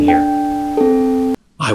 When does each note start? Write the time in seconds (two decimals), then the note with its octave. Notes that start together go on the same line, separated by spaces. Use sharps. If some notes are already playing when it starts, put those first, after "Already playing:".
Already playing: D4 A4
0.08 G5
0.77 C4 A4